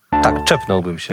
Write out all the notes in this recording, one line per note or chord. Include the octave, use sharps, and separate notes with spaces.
D2 D3 A3 A5